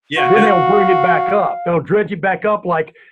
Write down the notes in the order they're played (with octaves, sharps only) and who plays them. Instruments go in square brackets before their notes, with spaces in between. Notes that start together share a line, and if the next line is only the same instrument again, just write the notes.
[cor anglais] F#4 [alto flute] F5